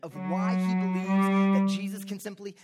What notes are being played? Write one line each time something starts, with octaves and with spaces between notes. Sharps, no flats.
F#3
G3